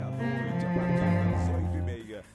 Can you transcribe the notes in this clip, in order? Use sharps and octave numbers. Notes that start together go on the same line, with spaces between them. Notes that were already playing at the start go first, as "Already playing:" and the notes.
Already playing: G#2 C3
A#3
F3
A#2
C3
G2 A#2
A#2
F2 G#2
F2